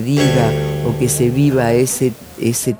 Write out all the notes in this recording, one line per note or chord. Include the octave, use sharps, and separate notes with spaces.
D2 G2 A3 C#5 C#6